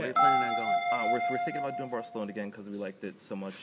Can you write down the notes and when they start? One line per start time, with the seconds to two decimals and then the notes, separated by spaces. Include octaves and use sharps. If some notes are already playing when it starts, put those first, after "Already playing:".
0.16 F5 G5 E6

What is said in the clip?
Where are you planning on going? Uh, we're, we're thinking about doing Barcelona again because we liked it so much.